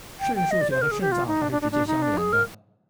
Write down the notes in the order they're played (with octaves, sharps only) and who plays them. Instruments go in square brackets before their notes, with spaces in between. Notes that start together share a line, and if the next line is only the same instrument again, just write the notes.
[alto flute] G5
G5
D#5
D5
C5
A#4
G#4
G4
F4
D#4
D4
D4
D4
D4
D#4
D4
G#4
A#4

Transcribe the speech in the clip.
肾腧穴和肾脏它是直接相连的。